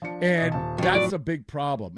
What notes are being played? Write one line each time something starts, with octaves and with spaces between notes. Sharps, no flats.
F3 D4 C#7
B1 D#5
D#1 A5
F2 F#3
A2 D5